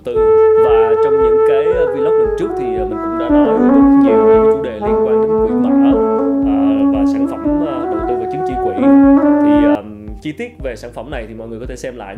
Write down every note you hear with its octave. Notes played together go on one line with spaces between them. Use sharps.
A4
A4
B4
G#4
A4
G#4
E4
F#4
E4
D4
A3
B3
C#4
A3
G#3
A3
A3
A3
B3
C#4
A3
C#4
E4
D4
E4
F#4
E4
F#4
B3
C#4
E4
D4